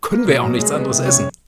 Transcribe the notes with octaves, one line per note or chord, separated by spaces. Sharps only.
A#3
B2
F#3
G#3
B3
C3
C#4 C#5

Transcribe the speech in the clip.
können wir auch nichts anderes essen.